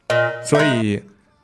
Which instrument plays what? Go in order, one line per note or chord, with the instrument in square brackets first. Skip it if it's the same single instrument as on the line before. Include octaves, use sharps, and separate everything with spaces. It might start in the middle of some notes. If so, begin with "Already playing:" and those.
[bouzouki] A#2 [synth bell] D#5
[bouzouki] G#3 D#4 [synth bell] E5